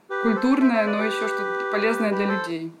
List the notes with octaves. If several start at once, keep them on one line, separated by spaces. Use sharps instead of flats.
G4 B4
A4 C5
C5 E5
C5 E5
B4 D5
G4 B4
G4 B4
A4 C5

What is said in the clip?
культурное, но еще что-то полезное для людей.